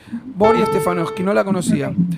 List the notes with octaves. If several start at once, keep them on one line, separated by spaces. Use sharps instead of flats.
A4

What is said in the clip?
Boria Stefanovsky, no la conocía.